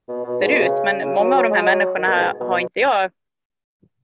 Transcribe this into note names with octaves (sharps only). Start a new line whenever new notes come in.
B2
B2
G#2
B2
C#3
C#3
F#3
F#3
G#3
F#3
D#3
B2
G#2
B2
B2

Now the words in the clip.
förut. Men många av de här människorna har inte jag